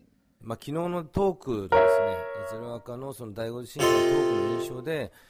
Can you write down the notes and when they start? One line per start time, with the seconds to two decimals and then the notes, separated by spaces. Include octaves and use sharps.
1.72 A#4 C#5 E5
3.79 C3 F4 A4 D#5 C6